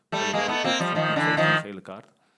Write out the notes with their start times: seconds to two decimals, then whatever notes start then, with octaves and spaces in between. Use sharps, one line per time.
0.12 G3 A3
0.33 G#3 A#3
0.48 A3 B3
0.64 A#3 C4
0.80 F3 G3
0.95 D#3 F3
1.16 D3 E3
1.37 D#3 F3